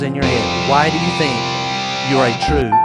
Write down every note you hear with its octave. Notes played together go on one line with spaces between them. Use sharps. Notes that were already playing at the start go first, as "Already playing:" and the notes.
F2 C3 G3
C#2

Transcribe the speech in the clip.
in your head. Why do you think you're a true